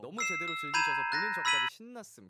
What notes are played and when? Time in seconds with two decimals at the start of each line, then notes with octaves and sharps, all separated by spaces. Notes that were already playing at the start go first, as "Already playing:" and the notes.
0.18 E6 C7 E7
0.48 E6
0.74 A#5 B5 G6 G#6 D#7 E7
1.12 F#6 A6 A#6
1.45 B5 E6 G#6 B6 D#7 F#7